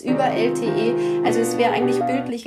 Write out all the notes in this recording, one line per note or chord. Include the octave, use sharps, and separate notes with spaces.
C3 D#3 G#3 C4 D5
F4
C3 D#3 G#3 C4 F4
B2 B3 D4
B4
G#4
B2 B3 D4 G4
F5